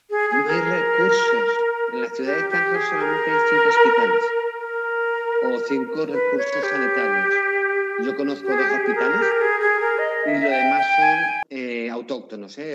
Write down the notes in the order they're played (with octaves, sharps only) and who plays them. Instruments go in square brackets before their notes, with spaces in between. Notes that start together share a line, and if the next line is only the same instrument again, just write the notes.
[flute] G#4
G#4
A#4
G4
G4
G#4
A#4
A#4
B4
C#5
G4
G4
G#4
G4
G#4
G#4
A#4
G4
A#4
G#4
G#4
A#4
D#5
E5
E5
G5
G5
G#5